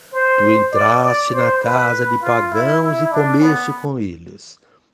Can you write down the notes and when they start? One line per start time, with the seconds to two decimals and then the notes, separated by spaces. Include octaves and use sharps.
0.13 C5
0.72 D5
1.03 D5
1.33 C5
1.62 B4
2.21 F4
2.51 E4
2.82 E4
3.11 D4
3.42 B3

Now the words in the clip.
Tu entraste na casa de pagãos e comeste com eles.